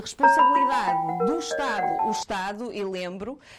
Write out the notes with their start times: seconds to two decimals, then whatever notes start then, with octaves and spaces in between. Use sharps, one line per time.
0.23 C#5 A#5
0.39 B5
0.55 F4 B5
0.72 G#5
0.87 F4 G5
1.09 F#5
1.20 A#4
1.51 C#5 D#5
1.68 D5
1.78 F#5
1.83 F#4 G5
1.99 A5